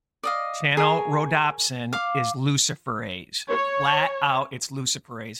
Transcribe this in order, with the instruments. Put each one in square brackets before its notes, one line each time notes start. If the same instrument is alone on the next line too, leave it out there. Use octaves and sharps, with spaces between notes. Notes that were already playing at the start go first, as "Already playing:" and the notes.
[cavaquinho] D5 D#5 F5
G#4 A#4 C#5
F5 D6
[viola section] C#5